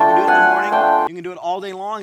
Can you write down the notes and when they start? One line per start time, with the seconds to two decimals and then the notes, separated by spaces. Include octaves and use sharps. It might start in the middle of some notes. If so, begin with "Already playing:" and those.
Already playing: A3 D4 F4 G5 A5
0.27 F#5 G#5
0.72 A3 D4 F4 G5 A5